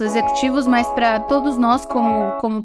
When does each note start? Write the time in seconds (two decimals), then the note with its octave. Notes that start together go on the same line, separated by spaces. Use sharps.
0.05 G#3 C#4 E4 B4
0.66 G#3 E4 C#5
1.28 G#3 E4
1.89 G#3 C#4 E4 C#5
2.05 E5
2.21 F#5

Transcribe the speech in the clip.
executivos, mas para todos nós como, como